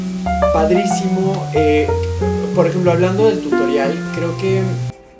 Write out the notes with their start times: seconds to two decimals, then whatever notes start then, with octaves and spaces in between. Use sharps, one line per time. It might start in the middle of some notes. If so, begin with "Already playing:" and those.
Already playing: F#3
0.26 D2 F5
0.42 D5
0.58 G#3 D#5
0.75 F5
0.91 F3 F#5
1.24 D3
1.56 F2 F5
1.88 F2 A#4
2.21 F#3 G#4
2.54 D3
2.87 A#2
3.19 D4
3.51 B3 F4
3.84 F3
4.16 B2
4.49 B2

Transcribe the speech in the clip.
padrísimo. Eh, por ejemplo, hablando del tutorial, creo que